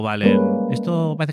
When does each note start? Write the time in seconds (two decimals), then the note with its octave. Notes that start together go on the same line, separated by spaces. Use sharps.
0.23 G3 G#3 A#3 C#4 B4